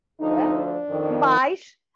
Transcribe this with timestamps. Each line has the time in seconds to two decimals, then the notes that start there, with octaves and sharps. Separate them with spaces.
0.19 D2 D3 F3 D#4
0.54 D4
0.90 F2 D#3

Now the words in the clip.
Né? mas